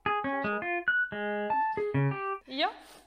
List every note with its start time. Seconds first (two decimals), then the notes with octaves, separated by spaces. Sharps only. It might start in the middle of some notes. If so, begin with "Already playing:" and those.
0.06 G#4
0.24 C#4
0.44 G#3
0.62 F4
0.88 F#6
1.12 G#3
1.50 A5
1.77 G#4
1.94 C#3
2.11 G4